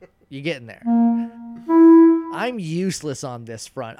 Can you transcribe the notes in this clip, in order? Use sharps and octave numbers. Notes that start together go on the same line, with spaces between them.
A#3
E4